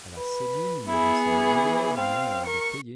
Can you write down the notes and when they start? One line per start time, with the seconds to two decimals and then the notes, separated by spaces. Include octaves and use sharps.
0.17 B4
0.87 B3 E4 G#4
1.28 E3
1.97 C4 F5
2.47 A#4 C#6